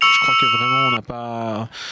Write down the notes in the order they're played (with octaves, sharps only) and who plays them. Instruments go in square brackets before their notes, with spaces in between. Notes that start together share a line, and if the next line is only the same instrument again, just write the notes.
[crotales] C#6 E6 C#7 F7